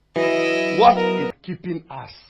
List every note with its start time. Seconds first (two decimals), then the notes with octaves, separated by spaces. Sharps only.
0.16 E3 F#3 E4 D#5
0.95 B3 A#4